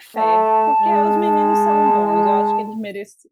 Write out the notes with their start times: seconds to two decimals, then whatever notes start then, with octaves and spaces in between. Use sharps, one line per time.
0.16 A3 A5
0.81 G#3